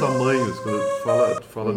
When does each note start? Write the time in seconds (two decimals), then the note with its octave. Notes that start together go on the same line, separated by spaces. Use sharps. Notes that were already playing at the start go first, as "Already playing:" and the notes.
Already playing: C5
0.67 C#5
1.08 D#5